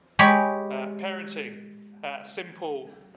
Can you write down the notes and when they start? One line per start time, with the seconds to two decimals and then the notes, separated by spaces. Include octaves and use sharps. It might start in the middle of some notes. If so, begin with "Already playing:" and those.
0.19 G#3 G4 C#5 B5